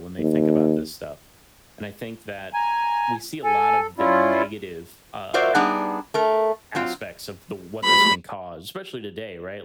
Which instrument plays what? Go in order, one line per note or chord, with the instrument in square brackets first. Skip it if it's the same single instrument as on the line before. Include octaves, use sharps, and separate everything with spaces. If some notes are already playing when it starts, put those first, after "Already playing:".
[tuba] D#2
[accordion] G#5 [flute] A#5
[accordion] A4 [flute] G#5
[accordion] C#4 E4 F4 [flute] D5
[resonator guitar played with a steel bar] F4 F#4 A#4 C5 D5 E5
G3 B3 D4 D#4 G#4 F#5
A3 A#4
F#3 C4 F4
[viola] B5